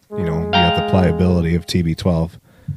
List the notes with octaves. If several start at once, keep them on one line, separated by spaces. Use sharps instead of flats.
G#3
F5 G5 A#5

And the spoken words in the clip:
You know, you have the pliability of TB12,